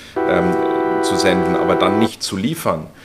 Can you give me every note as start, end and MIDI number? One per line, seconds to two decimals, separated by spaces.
0.16 2.06 64
0.16 2.06 66
0.16 2.06 67
0.16 2.06 71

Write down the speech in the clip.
ähm, zu senden, aber dann nicht zu liefern,